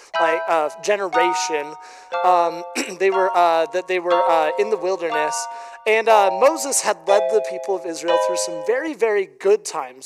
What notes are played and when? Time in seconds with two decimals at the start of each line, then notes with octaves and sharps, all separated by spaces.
0.14 E5 G#5 B5 E6 G6
1.13 F#5 A#5 D#6 F#6
2.12 C5 F5 A5 D6 F6
3.12 F5 A#5 C#6 F6
4.11 C5 F5 A#5 C#6 E6
5.10 F5 A#5 D6 F#6
6.09 C#5 E5 G5 A#5
7.09 C5 E5 G#5
8.08 C5 D#5 G#5 B5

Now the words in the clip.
like a generation. Um, they were uh, that they were uh, in the wilderness, and uh, Moses had led the people of Israel through some very very good times,